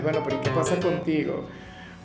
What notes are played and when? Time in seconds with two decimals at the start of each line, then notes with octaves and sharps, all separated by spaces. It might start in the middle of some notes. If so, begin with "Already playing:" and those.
0.13 A4
0.30 D#4
0.45 C3
0.66 D3
0.81 F3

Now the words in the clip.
Bueno, pero ¿y qué pasa contigo?